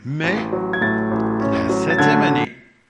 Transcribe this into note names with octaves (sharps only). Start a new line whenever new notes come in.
A1
F#3
G#6
A2 A6
A1
C#4
F#3
A6
D3 G#6